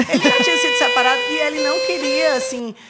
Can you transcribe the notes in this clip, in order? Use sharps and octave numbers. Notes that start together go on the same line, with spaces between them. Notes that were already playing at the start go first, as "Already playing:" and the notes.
B4
C5
C5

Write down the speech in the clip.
Ele já tinha sido separado e ele não queria assim